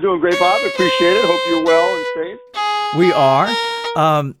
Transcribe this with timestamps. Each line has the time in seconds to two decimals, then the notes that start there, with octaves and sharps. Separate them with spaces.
0.31 C#5
0.77 C5
1.66 B4
2.55 G#4
3.00 G#4
3.45 A#4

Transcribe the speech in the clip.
doing great, Bob. Appreciate it. Hope you're well and safe. We are. Um,